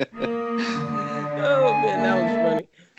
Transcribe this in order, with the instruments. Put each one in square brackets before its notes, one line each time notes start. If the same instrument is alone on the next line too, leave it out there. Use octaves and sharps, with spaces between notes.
[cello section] A#3 [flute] D#6
[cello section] D3
[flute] G#5
[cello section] G#3 A#3 A4 [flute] E5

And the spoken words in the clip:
Oh man, that was funny.